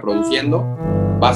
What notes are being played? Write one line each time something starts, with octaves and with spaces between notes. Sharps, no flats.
E4
B2
G1 E3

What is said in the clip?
produciendo, va a